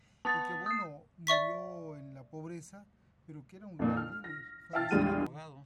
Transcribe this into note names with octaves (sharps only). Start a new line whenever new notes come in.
B3 A5 D#6 A6
D#6 C7
D5 E5 C#6 B6
F2 A#2
F6
A#6
E5 F5 G5 A5 F6 A6
A#1 E2 G3 G#3 G5 D#7